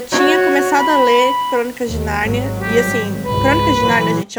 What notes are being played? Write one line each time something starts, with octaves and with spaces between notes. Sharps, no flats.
F#4 C#5
B5
D#2
G#1 F#3 G3
G4
G#1 C#2 G#2 B4
A#2 E3 F#3